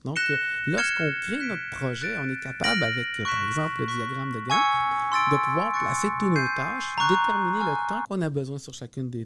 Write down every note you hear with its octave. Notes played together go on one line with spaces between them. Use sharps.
F#6 A#6 C#7 E7 G7
F6 G#6 C#7 E7 G7
F#6 B6 D7
F#6 A6 D7
F6 A#6 D7 F#7
C#6 F#6 B6 E7
C#6 F#6 B6
G#5 C#6 E6 G#6 C#7
C6 E6 A6 D7
C#6 F#6 A6 C#7
G6 C7 D#7
A#5 C#6 F#6
G#5 C#6 F6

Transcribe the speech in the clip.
Donc, euh, lorsqu'on crée notre projet, on est capable avec, par exemple, le diagramme de Gantt, de pouvoir placer tous nos tâches, déterminer le temps qu'on a besoin sur chacune des